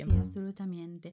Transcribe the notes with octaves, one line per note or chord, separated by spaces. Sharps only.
F#2